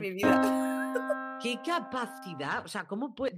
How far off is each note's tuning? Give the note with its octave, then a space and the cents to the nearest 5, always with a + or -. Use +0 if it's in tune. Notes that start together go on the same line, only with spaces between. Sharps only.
C4 +10 D#4 +0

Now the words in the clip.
de mi vida. ¡Qué capacidad! O sea, ¿cómo puede?